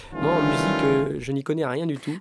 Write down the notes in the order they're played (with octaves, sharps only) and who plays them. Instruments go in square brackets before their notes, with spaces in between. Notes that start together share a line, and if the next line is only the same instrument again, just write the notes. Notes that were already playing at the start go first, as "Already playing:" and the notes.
[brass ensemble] D#3 E3 G3 A3 C#4 F4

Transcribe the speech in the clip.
moi en musique, je n'y connais rien du tout.